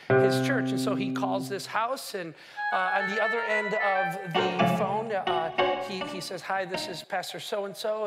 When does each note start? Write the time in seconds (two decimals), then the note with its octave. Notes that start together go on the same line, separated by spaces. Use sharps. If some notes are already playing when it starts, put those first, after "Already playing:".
0.10 C3
2.57 G#5
2.71 F#5
2.87 G#5
2.99 A4
3.11 A4
3.24 A4
3.35 A#4
3.48 B4
3.61 B5
3.80 A4
3.95 G5
4.35 D4 F#4 A4 A#4 C5
4.59 F2 G#2 C#3 E5 G#5 D6
5.27 F#4
5.58 C#4 D4 F#4 C5 C#5
6.01 D4
6.74 D#4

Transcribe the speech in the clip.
his church. And so he calls this house, and uh, on the other end of the phone, uh, he, he says, Hi, this is Pastor so and so.